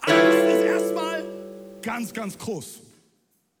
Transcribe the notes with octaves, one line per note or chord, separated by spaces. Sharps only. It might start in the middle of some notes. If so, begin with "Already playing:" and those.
G3 E4 F4 A4 B4 C#5